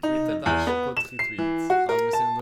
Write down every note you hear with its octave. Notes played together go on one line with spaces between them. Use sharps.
D#4
E2
B3
E7
C7
E3
F#4
A#4
A5